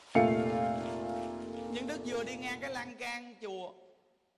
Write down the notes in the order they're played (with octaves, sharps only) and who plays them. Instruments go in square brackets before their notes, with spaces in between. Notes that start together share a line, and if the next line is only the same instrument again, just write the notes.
[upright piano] F1 A#2 A3 A#3 F5 C#7